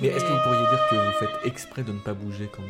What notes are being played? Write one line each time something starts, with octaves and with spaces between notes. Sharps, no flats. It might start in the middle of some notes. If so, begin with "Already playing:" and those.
D#5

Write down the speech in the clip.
Mais, est-ce que vous pourriez dire que vous faites exprès de ne pas bouger quand